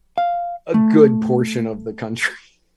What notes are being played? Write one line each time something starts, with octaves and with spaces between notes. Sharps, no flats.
F5
A3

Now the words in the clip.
a good portion of the country.